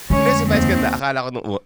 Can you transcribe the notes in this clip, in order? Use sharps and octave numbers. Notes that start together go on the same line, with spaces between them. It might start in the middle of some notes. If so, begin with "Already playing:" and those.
F2 D3 G#3 A3 C#4 C#5
D#2 C4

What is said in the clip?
Hindi, si Vice Ganda, akala ko nung,